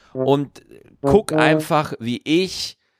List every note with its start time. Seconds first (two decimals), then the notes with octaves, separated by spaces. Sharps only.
0.15 C3
1.03 C#3
1.32 D#3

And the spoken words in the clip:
und guck einfach, wie ich